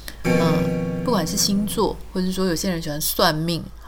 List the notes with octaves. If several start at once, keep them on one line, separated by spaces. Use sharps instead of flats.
B2 D#3 F3 C4 C#4